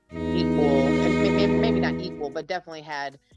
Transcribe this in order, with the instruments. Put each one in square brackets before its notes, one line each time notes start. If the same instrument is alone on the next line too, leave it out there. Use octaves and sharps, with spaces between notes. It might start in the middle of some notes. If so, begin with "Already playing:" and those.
[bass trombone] E2 [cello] D#4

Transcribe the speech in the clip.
equal and maybe maybe not equal but definitely had